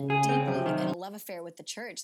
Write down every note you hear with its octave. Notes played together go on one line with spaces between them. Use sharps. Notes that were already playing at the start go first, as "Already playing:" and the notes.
Already playing: C#3
G#4
C4
F#2 C3
D#3